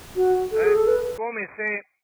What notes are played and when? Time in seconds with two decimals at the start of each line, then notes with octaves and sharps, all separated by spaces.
0.16 F#4
0.52 A4
0.64 G#4
0.76 A4
0.87 B4